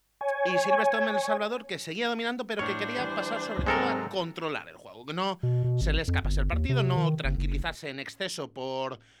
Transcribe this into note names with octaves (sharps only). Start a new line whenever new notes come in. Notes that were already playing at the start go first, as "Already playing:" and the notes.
C#5 G#5
A2 D4 C5 C#5 F6
E3 G3
G#2 C3 F#3 G#3 C4 A4 A#4
B2
B2
G#1
F2
G1
D#2
C3
D#3
F#1
F#1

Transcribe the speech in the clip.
Y Silverstone El Salvador que seguía dominando pero que quería pasar sobre todo a controlar el juego, que no se le escapase el partido, no tranquilizarse en exceso por